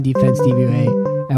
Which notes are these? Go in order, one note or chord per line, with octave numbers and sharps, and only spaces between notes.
G3 C5
C5
D3
B4
G3 C5
D3
G3 B4
D3 C5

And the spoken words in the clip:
defense DVOA at